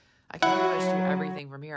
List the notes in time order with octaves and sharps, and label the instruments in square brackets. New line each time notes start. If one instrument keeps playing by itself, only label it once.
[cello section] F#3 [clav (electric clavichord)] E4 F#5